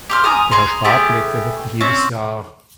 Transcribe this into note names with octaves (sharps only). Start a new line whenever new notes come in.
G4 C6 F6
G#5 A#5 D#6
G#4 A#5 C6
A3 B3 G4 G#4
C4 C#4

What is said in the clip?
der Herr Schwab lädt ja wirklich jedes Jahr